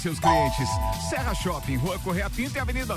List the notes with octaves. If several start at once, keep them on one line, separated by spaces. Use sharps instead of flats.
E5 G5 A5 B5